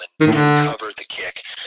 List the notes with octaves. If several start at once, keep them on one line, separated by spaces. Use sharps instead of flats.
D#3
A2
D3